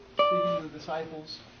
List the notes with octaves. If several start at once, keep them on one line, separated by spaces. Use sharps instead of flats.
D5